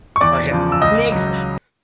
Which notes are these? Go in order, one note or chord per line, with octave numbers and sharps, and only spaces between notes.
C#6
E2 D5 D6
C#3 F3
E6
C#2 D#5 D#6
C#3 F#3